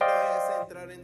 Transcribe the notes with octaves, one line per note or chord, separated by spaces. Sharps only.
C5 D5 D#5 F5 G5 C6